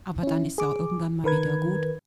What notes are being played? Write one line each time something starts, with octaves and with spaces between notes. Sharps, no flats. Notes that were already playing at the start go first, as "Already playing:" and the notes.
C#4 E4
G#4 D6
D#3 A#4 B4 G#6